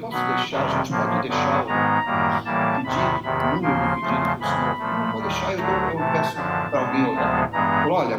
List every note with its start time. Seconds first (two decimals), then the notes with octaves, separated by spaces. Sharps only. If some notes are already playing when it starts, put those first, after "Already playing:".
0.11 B2 F#3 B3 B5
0.50 F2 C3 D#3 G3
0.89 A2 F3 A#3
1.28 G2 D3 F#3 B3
1.67 G#2 D#3 G#3 B3 A#5
2.06 F#2 D#3 G3 A#3
2.45 A2 E3 G3 A#3 A5
2.84 E2 C3 D#3 B5
3.23 E2 C3 D#3 B5
3.62 D#2 C#3 F3 A#3 C6
4.02 E2 C#3 F3 A3
4.40 F2 C#3 E3 G#3 B5
4.79 A#2 F3 A3
5.18 D#2 D#3 G3
5.57 D2 D3 F#3 A3 A#5
5.97 C3 E3 A3 A5
6.35 F#2 D3 F3 A5
6.74 B2 G#3 B3
7.13 D2 C3 F3 G#3 B3
7.52 G2 E3 G#3 B3 A#5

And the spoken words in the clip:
posso deixar, a gente pode deixar o pedido, o número do pedido para o senhor? Não, pode deixar, eu, dou, eu peço para alguém olhar. Falou: olha,